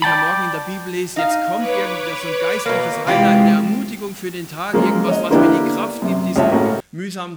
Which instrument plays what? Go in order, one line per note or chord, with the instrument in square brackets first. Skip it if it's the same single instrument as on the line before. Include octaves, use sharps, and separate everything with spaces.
[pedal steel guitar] D5 G5 A5 B5
[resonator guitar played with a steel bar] D#4 F5
[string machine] B4 C#5 D6
[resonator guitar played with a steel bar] B2 A#3
[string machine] C3 G#3 [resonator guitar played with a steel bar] E3 F4 G4
[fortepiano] C#3 F3 F#3 G#3 A#3 C#4
C#5 D#5
D3 A#3 B3 D4 E4 G4
F#2 C3
C#2 G3 C#5 E5 A5
A2 A#3 C#4 F#4